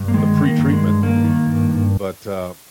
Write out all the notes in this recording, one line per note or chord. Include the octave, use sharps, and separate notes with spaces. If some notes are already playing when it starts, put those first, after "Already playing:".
Already playing: G2
A#3
D#3 G#3
D#3
A#3
G2
G#3
G2
D#3 A#3
D#3
G2
G2